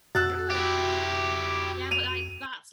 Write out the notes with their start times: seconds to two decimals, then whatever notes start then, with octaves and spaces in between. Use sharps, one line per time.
0.15 F2 F#4 E6 F#6 A6
0.51 E4 G4
1.91 D#7 F7